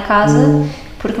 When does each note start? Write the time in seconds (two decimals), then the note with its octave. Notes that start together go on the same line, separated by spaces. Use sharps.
0.24 D3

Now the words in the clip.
casa, porque